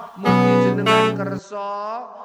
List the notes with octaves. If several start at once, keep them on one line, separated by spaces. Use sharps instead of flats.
B2 F#3 B3 C#4 G#4
A3